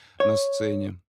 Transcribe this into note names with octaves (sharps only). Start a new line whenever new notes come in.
C#5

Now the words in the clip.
на сцене.